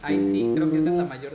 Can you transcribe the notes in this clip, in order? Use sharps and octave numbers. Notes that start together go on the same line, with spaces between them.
G2
A#2
D#3
D#3
F3